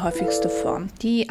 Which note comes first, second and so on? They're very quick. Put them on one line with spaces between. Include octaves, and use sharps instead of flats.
B4 E4 F5 A4 D5